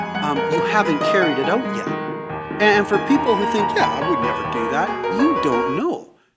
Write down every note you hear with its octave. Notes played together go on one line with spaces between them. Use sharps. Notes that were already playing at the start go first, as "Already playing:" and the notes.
Already playing: F2 G#3 F#5 G#5
G#3 F#5
F2 A#4
A#4
F2
G#4
G#3
B4
D#3 D#5
D#3 F#5
G#3 G#5
G#3
D#3
D#3
D#2
D#3
D#2
D#3 G#5
A#5
D#2
B5
A#3
A#5
D#2 A#5
D#2 B5
D#2 C#5
D#2 B4
D#2
A#4
A#3
B2 G#4
A#4
C#2
C#5
C#2
B4
B2 A#4